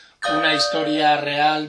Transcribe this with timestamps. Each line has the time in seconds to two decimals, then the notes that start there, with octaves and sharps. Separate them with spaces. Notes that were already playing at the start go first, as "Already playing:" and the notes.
0.22 D5 F5 D#6 G6 A6